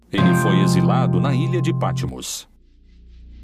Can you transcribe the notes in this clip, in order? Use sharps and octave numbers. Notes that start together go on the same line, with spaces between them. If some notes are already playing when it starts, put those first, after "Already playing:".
C3 F3 G#3 C4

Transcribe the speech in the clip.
Ele foi exilado na ilha de Patmos.